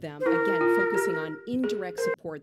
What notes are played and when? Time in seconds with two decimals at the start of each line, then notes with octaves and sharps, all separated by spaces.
0.20 C5
0.26 E4 A#4
0.61 F4
0.94 G4
1.64 G#4
1.98 A#4 C5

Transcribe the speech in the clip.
them, again, focusing on indirect support